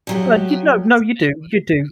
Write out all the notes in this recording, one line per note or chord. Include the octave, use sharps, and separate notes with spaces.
F3 F#3 G4